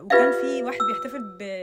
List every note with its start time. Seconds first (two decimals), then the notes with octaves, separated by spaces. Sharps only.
0.10 F4 G4 B4 D5 E5 F5
0.80 E6